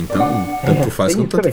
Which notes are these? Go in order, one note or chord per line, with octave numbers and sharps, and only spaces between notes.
D5
D4
F#5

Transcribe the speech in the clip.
Então, tanto É, faz quanto tanto também.